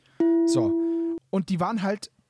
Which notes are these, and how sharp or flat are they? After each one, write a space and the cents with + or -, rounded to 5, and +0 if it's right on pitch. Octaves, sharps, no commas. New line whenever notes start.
E4 +20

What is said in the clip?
So. Und die waren halt